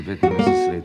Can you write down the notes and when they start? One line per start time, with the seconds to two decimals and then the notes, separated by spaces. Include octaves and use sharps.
0.23 F#4
0.31 A#4
0.39 A#3
0.47 F#4